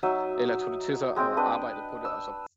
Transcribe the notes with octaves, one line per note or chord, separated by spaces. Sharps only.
F#3 D#4 D#5 E5
G#3 C4 G5
D4 B4 D#5
E6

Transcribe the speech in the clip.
eller tog det til sig og arbejdede på det, og så